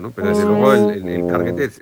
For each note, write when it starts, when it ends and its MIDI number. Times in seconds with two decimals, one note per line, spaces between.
0.22 0.91 56
1.03 1.62 41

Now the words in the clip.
¿no? Pero desde luego el, target es,